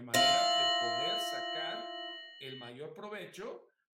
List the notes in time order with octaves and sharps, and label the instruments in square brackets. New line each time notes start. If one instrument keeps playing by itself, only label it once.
[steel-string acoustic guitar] E4 F4 [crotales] A#6 F#7